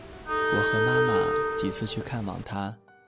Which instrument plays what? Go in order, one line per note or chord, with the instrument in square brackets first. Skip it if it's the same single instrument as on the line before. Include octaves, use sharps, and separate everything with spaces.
[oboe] D#4 [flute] A4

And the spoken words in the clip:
我和妈妈几次去看望她，